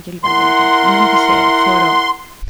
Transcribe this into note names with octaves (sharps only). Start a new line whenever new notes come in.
E4 A#4 F#5 C6